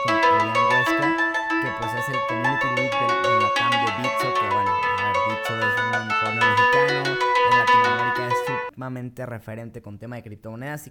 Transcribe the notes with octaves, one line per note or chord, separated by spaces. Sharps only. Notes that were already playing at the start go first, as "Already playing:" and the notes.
Already playing: C#5
E4
B3
B3
C#5
A5
E4
E4
A5
A5
E4
C#5
A5
C#5
C#5
E4
A5
C#5
C#5
C#4
F#4
C#5
C#5
C#4
C#4
A3
C#5
F#4
A3
B3
A4
B3
B3
C#5
A4
F#5
B3
F#5
F#5
A4
F#5
B3
B3
B4
F#4
F#4
B4
B3
B3
B3
F#4
B3
F#4
B4
A3